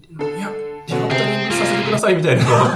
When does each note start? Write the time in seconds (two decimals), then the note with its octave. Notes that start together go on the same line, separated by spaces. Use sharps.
0.19 D3 A4
0.90 B2 D3 C#4
1.11 C3 C4 G#4 C5
1.51 C2 A#3 F4